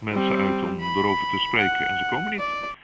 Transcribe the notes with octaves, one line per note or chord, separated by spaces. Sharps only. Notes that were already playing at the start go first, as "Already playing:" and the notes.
G3 C4
B5
F#5
D5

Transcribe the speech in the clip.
mensen uit om erover te spreken en ze komen niet.